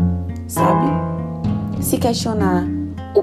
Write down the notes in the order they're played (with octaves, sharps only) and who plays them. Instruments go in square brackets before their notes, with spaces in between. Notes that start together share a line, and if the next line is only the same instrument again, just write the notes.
[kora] E3 C5
[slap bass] D#3
G#2 C#3 G#3
E1 F#2
F3 D4